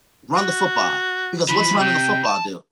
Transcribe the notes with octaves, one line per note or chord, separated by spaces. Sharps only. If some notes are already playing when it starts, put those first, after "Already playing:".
F#4
E3 F3 B5
C3 G5
A5